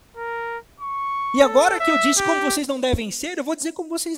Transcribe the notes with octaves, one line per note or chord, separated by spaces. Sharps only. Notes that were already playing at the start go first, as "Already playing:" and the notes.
A#4
C#6
A4
E5
G4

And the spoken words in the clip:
E agora que eu disse como vocês não devem ser, eu vou dizer como vocês